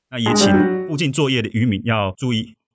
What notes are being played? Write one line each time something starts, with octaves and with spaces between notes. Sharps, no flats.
G#3
G3
F#3